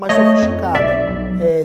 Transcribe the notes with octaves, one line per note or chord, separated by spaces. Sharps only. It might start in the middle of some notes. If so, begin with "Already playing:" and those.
A3 C#5 D#5
F2
B1 D5 E5
B1